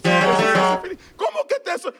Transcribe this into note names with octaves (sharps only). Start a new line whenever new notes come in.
F3 G3
F#3 G#3
G#3
G3 A3
F#3 G#3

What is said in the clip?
Si eso te hace feliz. ¿Cómo que te hace?